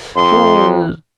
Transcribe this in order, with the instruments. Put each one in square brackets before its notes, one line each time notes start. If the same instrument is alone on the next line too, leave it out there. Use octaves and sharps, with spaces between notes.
[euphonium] F2 [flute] C6